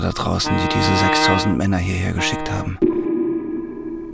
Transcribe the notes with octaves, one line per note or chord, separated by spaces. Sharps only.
D#3
D#3